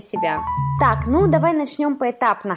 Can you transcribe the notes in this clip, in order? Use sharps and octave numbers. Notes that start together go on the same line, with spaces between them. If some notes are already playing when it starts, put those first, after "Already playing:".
G#3 A5
D#2 C#6
B5
C#3
D#2 C#6
D#2
D#3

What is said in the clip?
себя. Так, ну давай начнем поэтапно.